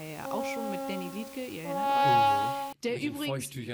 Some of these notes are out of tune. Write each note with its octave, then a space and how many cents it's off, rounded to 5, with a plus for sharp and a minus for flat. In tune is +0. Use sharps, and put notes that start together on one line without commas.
C#4 -35
C#4 +0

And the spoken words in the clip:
er ja auch schon mit Danny Liedke, ihr erinnert euch. Der Mit übrigens,